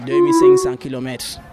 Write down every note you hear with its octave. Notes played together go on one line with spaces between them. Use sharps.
F4
E4
F#4